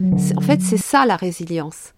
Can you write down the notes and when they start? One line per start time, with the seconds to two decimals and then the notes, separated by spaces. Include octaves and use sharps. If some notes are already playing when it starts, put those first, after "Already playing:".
Already playing: F#3
0.12 D3